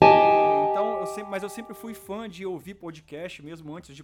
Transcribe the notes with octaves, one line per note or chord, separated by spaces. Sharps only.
G4 D#5 G#5 A5